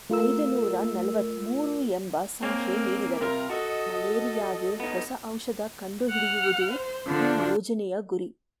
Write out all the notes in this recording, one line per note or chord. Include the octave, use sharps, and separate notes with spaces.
A3 F4 A#4 E6
A#3 C4 C#5
C3 G3 F4 A#4
F#4 A4 D#5
B3 D#4
F#5 F6
C5
D3 F3 D4